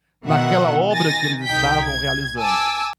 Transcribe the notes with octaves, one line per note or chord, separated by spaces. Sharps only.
B2 D#3 E5 F#5
D#3 G#5 A6 A#6
C2 D#4 G5 G6 B6
G#6
G#5 A5 D6 E6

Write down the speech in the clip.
naquela obra que eles estavam realizando.